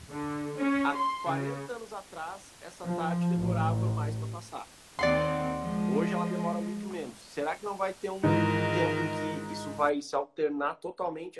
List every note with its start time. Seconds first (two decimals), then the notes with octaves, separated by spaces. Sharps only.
0.10 D3
0.57 C#4
0.95 C6
1.28 C#3
2.85 F3
3.36 A1
4.99 D#2 D#3 C4 D5 F#5 C6
5.59 F3 G#3
8.23 G#2 D#3 E3 F4 A#4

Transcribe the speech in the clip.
Há 40 anos atrás, essa tarde demorava mais para passar. Hoje ela demora muito menos. Será que não vai ter um, um tempo em que isso vai se alternar totalmente?